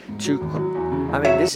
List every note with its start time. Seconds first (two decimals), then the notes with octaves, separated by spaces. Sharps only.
0.08 G#2
0.25 F#3
0.41 G#1
0.58 F#3
0.75 E2
0.92 C#3
1.08 E1
1.24 F#3 C#5 E5